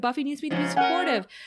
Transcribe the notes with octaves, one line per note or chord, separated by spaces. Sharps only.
G#2 C#3 F3
C#4 A#4 F#5 G#5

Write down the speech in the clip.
Buffy needs me to be supportive.